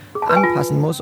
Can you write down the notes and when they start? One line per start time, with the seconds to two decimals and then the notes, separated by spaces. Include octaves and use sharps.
0.15 G#4
0.22 A5
0.29 B4
0.36 G#5
0.43 F4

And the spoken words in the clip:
anpassen muss.